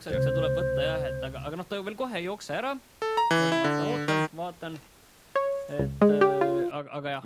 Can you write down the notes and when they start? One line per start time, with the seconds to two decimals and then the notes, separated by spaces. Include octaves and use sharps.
0.11 C#2 C3 C5
3.02 A4
3.17 A#5
3.31 E3
3.52 E4
3.64 D3
4.08 D#3
5.36 C#5
5.79 C#2
6.01 G#3
6.21 G4
6.41 F4